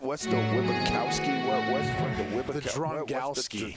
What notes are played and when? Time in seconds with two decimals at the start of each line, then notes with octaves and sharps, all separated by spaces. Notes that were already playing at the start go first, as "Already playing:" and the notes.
0.22 A2 F#3 A3 F#4
0.63 E2 C3 D#3 G#4
1.04 C3 E3 A3 F#4
1.46 A2 F#3 A3
1.89 G#2 F#3 A3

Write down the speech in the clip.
What's the Wibakowski? What? What's what the Wibakowski?